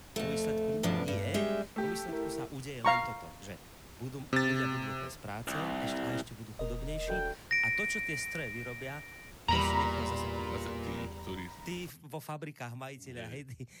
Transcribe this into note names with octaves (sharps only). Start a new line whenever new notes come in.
F2 A3
E2 G2 B2 F3 D4
G2
G3 G#3 E5
A3 G4
E4 A#4
F5 A#5 C#6
C3 A6
C2
E1 A#4 D#5
D2 G5
A#6 D7
E2 A#2 G3 A#5 B5